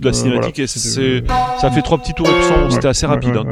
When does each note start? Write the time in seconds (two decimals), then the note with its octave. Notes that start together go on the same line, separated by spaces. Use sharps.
1.29 B3
2.24 F3 C#5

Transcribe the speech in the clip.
de la euh, cinématique voilà, et c'est euh, ça a fait trois petits tours et puis bon, c'était assez rapide ouais, hein, ouais.